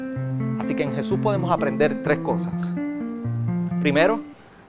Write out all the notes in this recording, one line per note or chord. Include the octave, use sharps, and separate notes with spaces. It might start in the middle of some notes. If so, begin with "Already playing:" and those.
Already playing: C4
C3
A3
C4
A3
C3
E3
A3
C4
E3
F3
F3
D4
A#3
A#2
F3
F3
D4